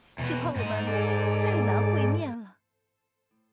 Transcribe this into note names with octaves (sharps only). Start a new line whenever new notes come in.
E2 B2
G#2 D#5
G#4 A4 D5